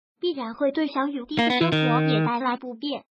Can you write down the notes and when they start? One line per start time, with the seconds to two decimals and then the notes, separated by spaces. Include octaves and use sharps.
1.39 A#3
1.50 B3
1.61 E3
1.72 D#3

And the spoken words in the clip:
必然会对小雨滴的生活也带来不便。